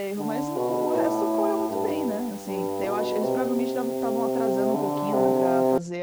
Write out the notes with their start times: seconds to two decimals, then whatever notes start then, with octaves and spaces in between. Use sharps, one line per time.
0.18 D3
0.57 B2
0.94 A2
1.70 G2
2.47 G2
2.84 B2
3.22 C3
4.74 D3
5.13 C3